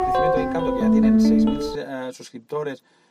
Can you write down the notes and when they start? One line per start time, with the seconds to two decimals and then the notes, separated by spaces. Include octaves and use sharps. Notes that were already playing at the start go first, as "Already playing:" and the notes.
Already playing: F#4
0.15 C5
0.37 C4
0.59 B4
0.81 A3
1.03 A3
1.25 D4
1.47 A4